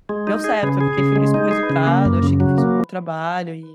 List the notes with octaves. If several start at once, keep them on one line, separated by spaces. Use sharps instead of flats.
G#3
D#4
G#4
C#3
G#4
C#3
G#3
D#4
G#4
C#3
A#3
F#2
C#3
F#3
A#3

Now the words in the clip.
Deu certo, eu fiquei feliz com o resultado, achei que fiz um bom trabalho e